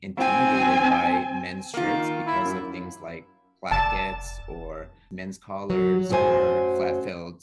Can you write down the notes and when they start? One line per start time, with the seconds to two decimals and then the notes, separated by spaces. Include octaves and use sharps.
0.17 C4 G#5
1.74 D#3 A#3 F4
2.27 E4
2.44 F#2
3.71 F1 A5
5.70 F#3
6.09 F#2 F#3 A3 G#4 C5 G#5